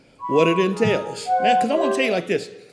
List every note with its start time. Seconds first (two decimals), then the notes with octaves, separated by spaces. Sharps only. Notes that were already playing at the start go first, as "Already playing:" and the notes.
0.21 B5 C#6
0.70 G#4 A#4
1.27 C5 F#5
1.71 G4 C#5 E5 C6
2.02 E5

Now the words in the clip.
what it entails. Man, because I want to tell you like this